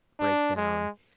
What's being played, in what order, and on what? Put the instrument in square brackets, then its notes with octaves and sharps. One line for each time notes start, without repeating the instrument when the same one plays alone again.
[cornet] D4
G#3